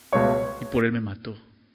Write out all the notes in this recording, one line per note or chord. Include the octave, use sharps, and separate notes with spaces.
C#2 B2 A3 C#5 C#6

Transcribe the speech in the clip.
y por él me mató.